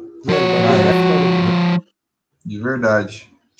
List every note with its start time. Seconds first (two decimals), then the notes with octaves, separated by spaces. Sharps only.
0.29 F3 F#4 C#5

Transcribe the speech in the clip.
Mano, o bagulho é, é foda. De verdade.